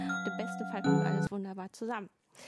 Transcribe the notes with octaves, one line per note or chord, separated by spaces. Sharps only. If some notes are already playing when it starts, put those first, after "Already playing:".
Already playing: F#3 C#4 F5 F#5
F6
D#3 F#3 C#4 F#6